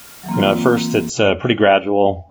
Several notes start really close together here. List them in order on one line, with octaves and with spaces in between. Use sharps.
F#3 E3 A#3 C4 F4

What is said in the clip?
you know, at first it's uh, pretty gradual.